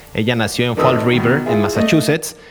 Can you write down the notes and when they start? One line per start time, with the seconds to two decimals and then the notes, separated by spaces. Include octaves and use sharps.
0.77 G#1 D#4 A4 B4 D#6 E6
1.13 B2 D#3
1.46 E4 F4 G#4
1.76 A3 D#5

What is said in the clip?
Ella nació en Fall River, en Massachusetts,